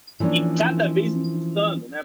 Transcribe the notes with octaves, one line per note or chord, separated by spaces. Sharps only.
E3 F3 A#3 C#4 D4